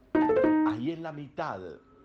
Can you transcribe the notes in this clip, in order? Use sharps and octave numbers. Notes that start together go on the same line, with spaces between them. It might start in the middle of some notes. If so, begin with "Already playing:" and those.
D#4
A5
A4
C5
D#4